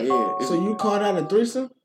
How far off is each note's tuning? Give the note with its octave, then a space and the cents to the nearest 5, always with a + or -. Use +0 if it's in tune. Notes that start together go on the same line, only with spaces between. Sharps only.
C#5 +0 F#5 +0 C#6 -15
D#5 -10 G5 +0 D6 +0